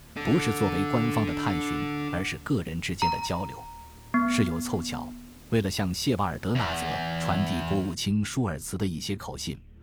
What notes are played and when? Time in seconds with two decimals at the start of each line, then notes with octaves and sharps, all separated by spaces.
0.17 D4 A4
3.02 A#5
4.14 B3
6.55 E2